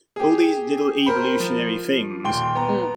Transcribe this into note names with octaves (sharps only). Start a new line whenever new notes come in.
G4 G#4
A#4 C5 B5
F3
D#1 G5 C6 G7
B3 A#5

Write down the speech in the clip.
all these little evolutionary things Mm.